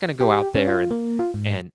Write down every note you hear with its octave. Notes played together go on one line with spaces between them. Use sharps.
G4
C#4
F4
A#3
F4
G#2